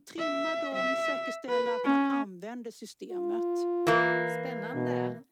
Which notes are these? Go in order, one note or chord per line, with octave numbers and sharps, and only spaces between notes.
E5
E5
B4
C#4
F4
E3 A#3
B2